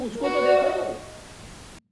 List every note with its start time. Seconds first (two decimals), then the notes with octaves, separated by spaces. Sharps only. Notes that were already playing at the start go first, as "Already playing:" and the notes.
0.15 A#4
0.23 F#4 B4
0.42 D5
0.57 F5
0.62 D#5